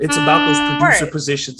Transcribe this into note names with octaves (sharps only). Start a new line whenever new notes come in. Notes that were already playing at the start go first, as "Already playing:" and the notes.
D4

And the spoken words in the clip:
It's about those producer positions.